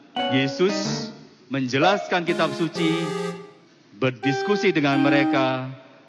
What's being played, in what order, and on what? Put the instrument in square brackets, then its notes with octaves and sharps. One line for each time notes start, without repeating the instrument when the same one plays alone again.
[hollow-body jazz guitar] B3 C#4 C#5 [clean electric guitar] F#5
[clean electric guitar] G3 [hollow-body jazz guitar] D#4
[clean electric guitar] D2 [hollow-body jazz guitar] A3 A#3 D4
[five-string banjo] D#5 F5 F#5
[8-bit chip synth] G#3 F4
F3 G4 G#4
[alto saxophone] G4
[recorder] D#4 [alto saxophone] G5